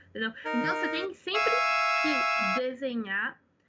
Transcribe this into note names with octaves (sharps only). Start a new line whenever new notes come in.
D#4 A#4
E5 F5 G#5 C#6 E6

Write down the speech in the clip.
Entendeu? Então você tem sempre que desenhar